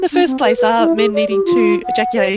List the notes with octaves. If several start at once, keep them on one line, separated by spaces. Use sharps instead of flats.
D4
C4
B4
B4
E4
G#4
D5
G4
F4
F#5
C5